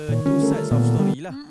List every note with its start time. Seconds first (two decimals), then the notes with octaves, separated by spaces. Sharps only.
0.09 A#2 D#3 C#5
0.26 D3 G3 C#4 F4
0.41 A3 A4 A#4
0.71 A#2 B3
0.99 D3 G3